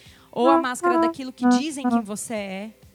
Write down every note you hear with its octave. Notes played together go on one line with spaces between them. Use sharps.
E4
F4
E4
B3
B3
A#3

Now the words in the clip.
ou a máscara daquilo que dizem que você é,